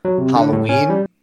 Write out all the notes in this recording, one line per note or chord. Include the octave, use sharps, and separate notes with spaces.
F#3
C3
D3
A2
C#4
G3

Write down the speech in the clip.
Halloween.